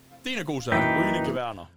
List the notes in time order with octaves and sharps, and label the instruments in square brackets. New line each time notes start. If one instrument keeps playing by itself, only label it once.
[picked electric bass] F#2 A#2 E3 [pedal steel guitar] D#4 B4 G5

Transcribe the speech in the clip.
Din er god, Søren. Rygende geværner.